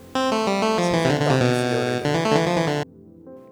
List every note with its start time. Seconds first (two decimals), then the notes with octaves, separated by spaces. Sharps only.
0.15 C4
0.32 A3
0.47 G3
0.63 A3
0.78 F3
0.93 E3
1.05 C3
1.09 D3
1.20 D3
1.30 C3
1.41 B2
2.05 D3
2.14 E3
2.25 A3
2.32 D3
2.35 E3
2.46 F3
2.57 E3
2.67 D3